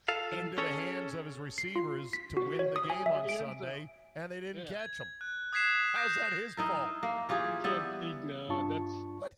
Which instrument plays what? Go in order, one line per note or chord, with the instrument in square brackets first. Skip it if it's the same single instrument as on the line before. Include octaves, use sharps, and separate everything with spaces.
[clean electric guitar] F4 A4 F5
C#4 G#4 A4 C#5
[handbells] C7
F4
B6
F#4
C#5
D#6
G#5
E5
D7
[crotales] G#6
F#6
D#6 F#6 G#6 B6 C7 E7
G6 A#6 E7
[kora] D#4 E4 A#4
A#3
E3 F4 G4 G#4
G3 B3 E4
[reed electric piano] G2 D4 F4 A5 C#6